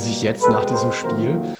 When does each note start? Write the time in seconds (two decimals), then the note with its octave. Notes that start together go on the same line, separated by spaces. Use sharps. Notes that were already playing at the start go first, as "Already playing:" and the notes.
Already playing: B2 G3 A#3
0.40 B2 G#3 C4 A4 B4
0.72 A#4 C5
1.02 F2 C3 D#3 F#3 A#3 A#4 C5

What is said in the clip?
sich jetzt nach diesem Spiel?